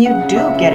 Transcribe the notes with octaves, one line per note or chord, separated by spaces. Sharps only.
C#3 F#5
C#3
C#2 E5
C#3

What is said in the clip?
you do get